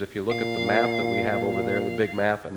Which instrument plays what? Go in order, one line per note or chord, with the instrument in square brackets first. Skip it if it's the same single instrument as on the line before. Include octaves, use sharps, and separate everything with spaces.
[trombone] A#2 [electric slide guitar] F5
[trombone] A#2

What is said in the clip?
If you look at the map that we have over there, the big map, and